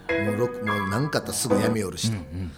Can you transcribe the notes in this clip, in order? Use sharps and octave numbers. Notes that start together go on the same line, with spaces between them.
E4 B4 G#6 A#6 C7 D#7
B3
B5 C#6 D6 E6 G#6 C7
A1
B2 D3 D#3 G3 B3 C4